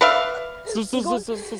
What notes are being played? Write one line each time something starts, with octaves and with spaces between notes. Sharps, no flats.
B4 D5 E5 F5